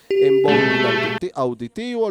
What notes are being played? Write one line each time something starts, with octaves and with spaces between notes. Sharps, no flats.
G4
B2 G#3 A3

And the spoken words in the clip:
en bowling auditivo,